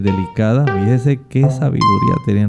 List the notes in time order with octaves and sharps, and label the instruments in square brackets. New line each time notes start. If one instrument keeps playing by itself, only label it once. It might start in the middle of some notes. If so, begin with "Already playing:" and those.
[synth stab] A#4
G4
C3
C6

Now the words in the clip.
delicada. Fíjese qué sabiduría tiene